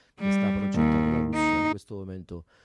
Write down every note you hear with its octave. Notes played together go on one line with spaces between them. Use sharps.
G3
D#2
D#4